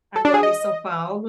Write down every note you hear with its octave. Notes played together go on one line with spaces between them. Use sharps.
A4
D4
G#4
D#5